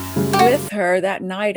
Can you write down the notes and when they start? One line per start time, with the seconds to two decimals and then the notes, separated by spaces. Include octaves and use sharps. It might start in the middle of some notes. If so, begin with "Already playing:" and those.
Already playing: F#2
0.16 C#3 G3
0.33 G4
0.39 F#4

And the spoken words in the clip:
with her that night.